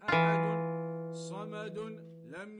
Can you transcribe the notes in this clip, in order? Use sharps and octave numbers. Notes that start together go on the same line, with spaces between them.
E3 F4